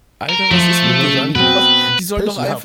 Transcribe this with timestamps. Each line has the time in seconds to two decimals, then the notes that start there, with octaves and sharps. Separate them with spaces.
0.29 A#4
0.51 F3 A3
1.35 B2 C4 B4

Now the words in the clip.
Alter, was ist mit denen? Was, die sollen Pech doch gehabt.